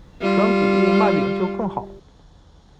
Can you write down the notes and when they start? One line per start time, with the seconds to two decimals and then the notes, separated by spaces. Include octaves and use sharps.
0.21 G3 F4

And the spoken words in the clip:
全谷物麦饼就更好。